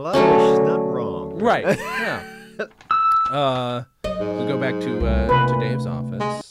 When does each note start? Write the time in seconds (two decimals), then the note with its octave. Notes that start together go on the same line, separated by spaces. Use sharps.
0.13 D3 F#3 A3 C#4
2.91 E6
4.04 F#3 D#5
4.20 G#2
5.00 C2 A#2
5.29 D2 C3 B4
6.20 G#3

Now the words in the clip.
lot of ways, she's not wrong. Right. Yeah. Uh, we go back to uh, to Dave's office,